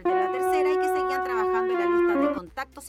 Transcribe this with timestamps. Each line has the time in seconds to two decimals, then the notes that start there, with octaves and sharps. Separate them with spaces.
0.05 F4
0.09 F#4
1.74 F4
2.15 C#4
2.23 D4